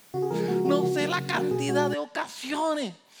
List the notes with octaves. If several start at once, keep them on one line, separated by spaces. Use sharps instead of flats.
C#3 F#4
G#4
F3 G#3 A#4
G#4
C#3 F#4
F3 G#3 F#4
C#3 F#4
F#3 A#3
C#3
F#3 A#3
B2 G#4
G#3 F#4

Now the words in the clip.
no sé la cantidad de ocasiones